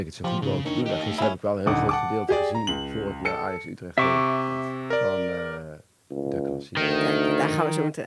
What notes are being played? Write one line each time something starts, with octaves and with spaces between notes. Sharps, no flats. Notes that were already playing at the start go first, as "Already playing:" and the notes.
F3 F4 G4 C5
G#2 C#3 C#4
A#2 D#3 D4 C#5
D#4 G4 D#5
A3
C#4 E4
D#1 D3 D#4 F#5 D6
F#5 A5 D6
G4 G#4 D5
A#5
C#2 F#7
A4 C#7
C3 E5 C#6 D6
A#4 D5
C#2
D2 D#3